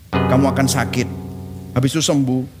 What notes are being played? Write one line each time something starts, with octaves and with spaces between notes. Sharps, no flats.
F#2 C3 G#4 B4 D#5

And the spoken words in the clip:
kamu akan sakit. Habis itu sembuh.